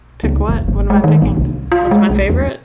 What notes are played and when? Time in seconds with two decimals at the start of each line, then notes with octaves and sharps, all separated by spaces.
0.24 C#2
0.49 F1
0.68 G#1
0.90 G#3
1.04 D#3
1.22 A1
1.37 C2
1.72 F4
1.91 G#3
2.10 B1
2.29 E2